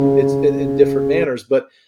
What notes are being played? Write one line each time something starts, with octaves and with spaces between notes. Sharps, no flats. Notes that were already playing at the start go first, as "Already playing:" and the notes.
Already playing: C#3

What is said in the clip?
it's in, in different manners, but